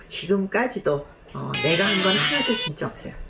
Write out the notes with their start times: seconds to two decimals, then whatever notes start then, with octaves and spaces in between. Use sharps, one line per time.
1.54 G#4
1.70 A3
1.85 E3
2.00 D4
2.16 D3
2.34 A#5
2.45 B4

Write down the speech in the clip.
지금까지도 어, 내가 한 건 하나도 진짜 없어요.